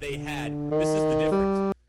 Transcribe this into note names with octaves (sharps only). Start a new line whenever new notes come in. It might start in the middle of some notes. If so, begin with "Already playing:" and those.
D3
D#3
G3